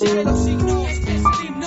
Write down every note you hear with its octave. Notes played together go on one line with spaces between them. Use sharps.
G#3
G1
F#4
C#7
G#2
D6